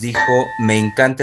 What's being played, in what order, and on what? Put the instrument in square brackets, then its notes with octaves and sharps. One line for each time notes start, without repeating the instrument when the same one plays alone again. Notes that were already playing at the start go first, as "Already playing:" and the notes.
[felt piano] A5 A6 A#6